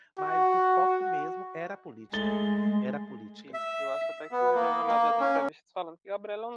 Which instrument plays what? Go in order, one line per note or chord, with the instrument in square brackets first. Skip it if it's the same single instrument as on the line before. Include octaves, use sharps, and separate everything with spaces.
[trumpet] F#4
[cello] G#3 [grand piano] A3 A6 G7
[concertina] E5
B3
A#3
A#3
C#4